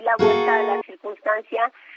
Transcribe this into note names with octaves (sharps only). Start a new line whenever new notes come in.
A#3 F#4 G#4 A4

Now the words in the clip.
la vuelta a la circunstancia.